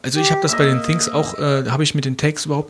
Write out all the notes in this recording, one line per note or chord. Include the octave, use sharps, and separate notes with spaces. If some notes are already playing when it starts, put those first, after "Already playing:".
G4
A#3 D#5 E5